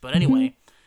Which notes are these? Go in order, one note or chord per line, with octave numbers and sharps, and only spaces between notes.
F3
C#3
C4